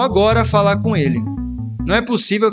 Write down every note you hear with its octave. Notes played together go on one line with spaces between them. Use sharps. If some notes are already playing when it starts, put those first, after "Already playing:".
Already playing: F#3
E1
E2 B2
A1 D#3
E3
G#2 G#3
E3
A1 D#3
E3
G#2 A3
C#4
B1 B3
A2
B1 B3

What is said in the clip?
agora falar com ele. Não é possível